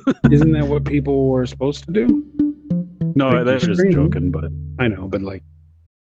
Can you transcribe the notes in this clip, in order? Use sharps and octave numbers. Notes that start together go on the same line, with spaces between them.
C#2 C#3 A#3
D4
D4
F3
E3
E3
F3
E2 D3